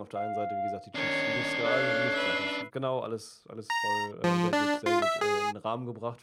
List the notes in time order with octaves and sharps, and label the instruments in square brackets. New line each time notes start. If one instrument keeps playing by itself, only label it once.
[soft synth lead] F5
[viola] D#3 C#5 [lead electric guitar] C#4 D4 [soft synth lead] C7
[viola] A4 F5 [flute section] C#5 F#6
[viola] B4 E5
[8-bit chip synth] A#5
F3
D4
F4
E5
G#4